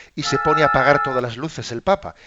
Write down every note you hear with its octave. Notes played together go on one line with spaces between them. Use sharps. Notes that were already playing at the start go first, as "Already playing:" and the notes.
A4 F5 G#5 A5 E6